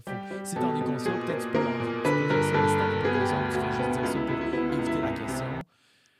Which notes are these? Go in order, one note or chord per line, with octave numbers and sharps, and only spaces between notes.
G3 G4
G3
B2 A4
B2
A#2 G#4
A#3
A#3 A#4
A#2
D3 B4
G2 A#4
G2 A4
G2
B3 G#4
G#4
G4
D2
F#4
D2 F#4
B3
C#2 F4
E4
C#2 E4
E4
B3 E4
F4
C#2
E4
C2
C3